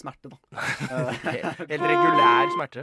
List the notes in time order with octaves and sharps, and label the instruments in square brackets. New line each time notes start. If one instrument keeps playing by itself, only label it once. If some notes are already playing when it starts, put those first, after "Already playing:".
[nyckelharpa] F4
C6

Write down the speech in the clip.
smerte, da. Helt- helt regulær smerte.